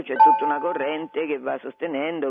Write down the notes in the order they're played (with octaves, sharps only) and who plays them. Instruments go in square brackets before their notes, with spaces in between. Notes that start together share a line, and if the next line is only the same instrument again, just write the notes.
[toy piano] C#5 A5